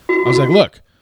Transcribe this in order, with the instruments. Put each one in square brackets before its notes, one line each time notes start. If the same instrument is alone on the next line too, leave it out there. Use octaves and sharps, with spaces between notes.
[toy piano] F#4
F#4